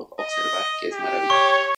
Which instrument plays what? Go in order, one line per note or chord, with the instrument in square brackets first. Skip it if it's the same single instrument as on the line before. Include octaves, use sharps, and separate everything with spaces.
[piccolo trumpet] D#5
G4
[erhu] C#5 [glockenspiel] C#6